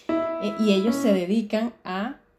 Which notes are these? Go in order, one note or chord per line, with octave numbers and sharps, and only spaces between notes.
E4
C#4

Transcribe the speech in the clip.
Eh, y ellos se dedican a,